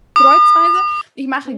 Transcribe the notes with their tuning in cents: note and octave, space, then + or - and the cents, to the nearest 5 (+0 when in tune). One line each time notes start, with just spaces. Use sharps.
D#6 -45